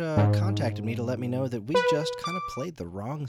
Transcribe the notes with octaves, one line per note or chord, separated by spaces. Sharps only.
G#2
B4
D6